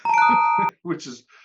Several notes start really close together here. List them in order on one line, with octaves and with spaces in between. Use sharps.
A#5 A5 D7 F#6 D#6